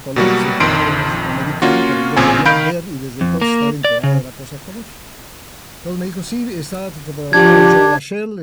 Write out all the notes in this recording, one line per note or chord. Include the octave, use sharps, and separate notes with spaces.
B2 F#3 G3 A#3 F#4
A#1 F2 D#3 C6 D7
A#3 C#4 F4 F#4
A1 A#2 C#3 A#3 C4 G#5
D#3 F5 B5 G6 D7
F2
A#3
D5
C#3
F3 D4 G4 G#6